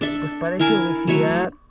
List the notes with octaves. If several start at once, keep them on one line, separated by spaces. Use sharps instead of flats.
D4 A4 E5
E4 A#4 G#5 A5
F#3 A3 C#5 E5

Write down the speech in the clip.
pues padece obesidad